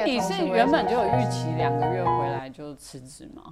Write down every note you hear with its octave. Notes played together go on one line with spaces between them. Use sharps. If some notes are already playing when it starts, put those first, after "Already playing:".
Already playing: F5
F3 F#5 A#5
A#4 A#5
G#5
F#5
F5 G#5
G#5
B2 D#5 F#5
A#4 F5 G#5
F#5 A#5
F4 G#5 B5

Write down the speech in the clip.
哎，你是原本就有预期两个月回来就辞职吗？